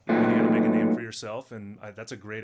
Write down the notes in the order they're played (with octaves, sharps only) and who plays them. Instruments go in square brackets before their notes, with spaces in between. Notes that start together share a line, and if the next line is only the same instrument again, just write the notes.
[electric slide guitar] F#3 A3 A#3 D#4 F4 B4